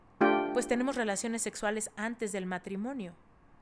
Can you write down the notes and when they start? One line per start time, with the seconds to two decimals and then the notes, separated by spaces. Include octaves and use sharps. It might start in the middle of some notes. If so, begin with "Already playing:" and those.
0.21 A3 D4 F4 G4 G5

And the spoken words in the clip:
pues tenemos relaciones sexuales antes del matrimonio.